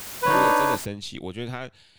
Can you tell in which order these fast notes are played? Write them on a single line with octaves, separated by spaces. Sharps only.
B4 C#5 D#4 D4